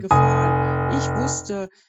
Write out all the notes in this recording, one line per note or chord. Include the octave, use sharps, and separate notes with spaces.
F1 G#5 D#6